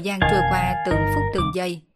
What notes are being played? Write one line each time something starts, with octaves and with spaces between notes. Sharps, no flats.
E1 F2 D#3 F5 G#5 A5
G1 D#4 A#4
C2 D6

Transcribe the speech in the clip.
gian trôi qua từng phút từng giây,